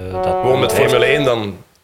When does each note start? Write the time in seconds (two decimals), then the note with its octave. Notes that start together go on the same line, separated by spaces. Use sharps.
0.14 F#3
0.67 A3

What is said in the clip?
dat, Gewoon met Formule 1 dan?